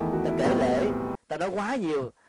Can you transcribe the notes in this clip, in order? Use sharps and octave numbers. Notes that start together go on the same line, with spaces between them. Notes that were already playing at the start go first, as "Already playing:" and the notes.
Already playing: E2 D#3 A3 E4
F#4
E4
B1 A2 G3 B3 C4